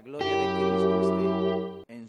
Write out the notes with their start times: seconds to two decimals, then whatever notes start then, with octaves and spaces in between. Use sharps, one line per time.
0.21 F#2 E4 G4